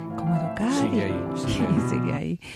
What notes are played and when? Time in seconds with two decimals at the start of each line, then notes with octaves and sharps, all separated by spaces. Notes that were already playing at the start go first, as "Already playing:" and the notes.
Already playing: A2 E3
0.10 A2 F5
0.19 G5
0.27 E3 F5
0.35 E5
0.43 A2
0.60 F3
0.76 A2 A4
0.93 F3 E4
1.10 C3 D4
1.27 E3
1.43 C3
1.60 E3
1.77 B2